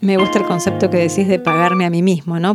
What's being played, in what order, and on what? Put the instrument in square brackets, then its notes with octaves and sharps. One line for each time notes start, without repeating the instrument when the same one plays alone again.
[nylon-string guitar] G#3 A#3 D#4 [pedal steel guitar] F4 C6
[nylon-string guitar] G#2 D#3 A#3
G4
B3
[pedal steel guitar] D6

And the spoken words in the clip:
Me gusta el concepto que decís de pagarme a mí mismo, ¿no?